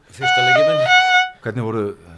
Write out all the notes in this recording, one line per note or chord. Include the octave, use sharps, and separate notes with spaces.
F#5
D#5
F#5